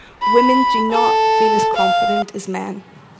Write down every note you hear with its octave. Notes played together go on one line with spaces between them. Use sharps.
B5
A4
F5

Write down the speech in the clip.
women do not feel as confident as men.